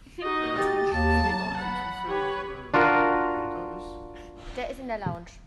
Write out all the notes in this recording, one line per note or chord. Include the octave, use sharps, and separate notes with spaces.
D#4 F#4 D#5
G4 A6
D#2 A5
F#3
F#5 B5
G4 B4 C#5
D4 F4 F#4 A#4